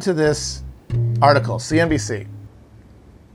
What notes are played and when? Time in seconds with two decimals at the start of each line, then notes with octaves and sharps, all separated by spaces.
0.25 C2
0.90 A#2 G#3
1.71 A2
1.88 G#2 C#4